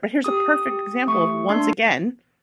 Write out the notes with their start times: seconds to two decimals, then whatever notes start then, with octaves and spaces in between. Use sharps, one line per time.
0.24 G4 D#6
0.67 G4
1.07 A3 C#6
1.49 D4 C6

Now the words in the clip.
But here's a perfect example of once again,